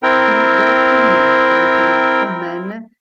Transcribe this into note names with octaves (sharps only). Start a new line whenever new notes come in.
C4 E4 A#4 G5